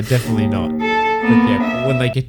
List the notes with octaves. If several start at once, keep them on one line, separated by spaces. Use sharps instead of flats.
D#2
A4
A#3 B3
E5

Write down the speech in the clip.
definitely not. But yeah, but when they get